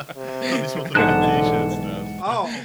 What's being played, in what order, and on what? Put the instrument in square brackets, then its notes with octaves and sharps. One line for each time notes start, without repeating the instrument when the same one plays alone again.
[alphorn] C3
[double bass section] B1 E3 [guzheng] G#2 [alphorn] D3 [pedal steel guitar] F#5 A5 F#6